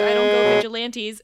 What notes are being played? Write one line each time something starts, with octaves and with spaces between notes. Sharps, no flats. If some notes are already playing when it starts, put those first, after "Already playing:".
Already playing: G#3
B2 F#3